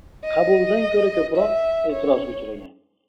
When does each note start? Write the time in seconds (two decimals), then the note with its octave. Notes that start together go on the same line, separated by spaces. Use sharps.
0.25 D#5
1.36 E5
1.92 C#5